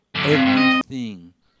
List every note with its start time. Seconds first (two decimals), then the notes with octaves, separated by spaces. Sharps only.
0.15 F#2 D3
0.30 G2 C4
0.46 G#2
0.57 D#5